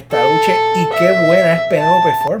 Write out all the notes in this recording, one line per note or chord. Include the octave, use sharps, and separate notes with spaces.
A4
E5
A5